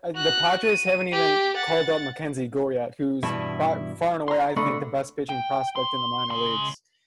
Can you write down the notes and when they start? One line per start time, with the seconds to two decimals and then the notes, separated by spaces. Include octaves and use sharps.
0.16 F#4 F#6
0.64 D#7
1.12 G4
1.56 F#5 A6
3.23 G2 B2 E3 D4 E4
4.28 A#5 C6
4.56 D3 A3 B3
5.29 G5
5.76 C6
6.30 C#3 C6